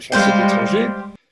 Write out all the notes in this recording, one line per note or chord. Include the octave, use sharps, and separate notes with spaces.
G3 G#3 G4 C5 F5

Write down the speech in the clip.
Français de l'étranger,